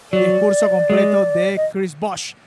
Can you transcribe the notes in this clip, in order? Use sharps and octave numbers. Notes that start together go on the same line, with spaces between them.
F#3 D5
G#3
D#5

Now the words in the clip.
discurso completo de Chris Bosch.